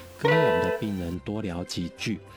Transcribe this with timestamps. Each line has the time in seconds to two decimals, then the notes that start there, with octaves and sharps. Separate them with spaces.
0.25 A#4
0.28 B4
0.31 A3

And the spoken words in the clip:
跟我们的病人多聊几句，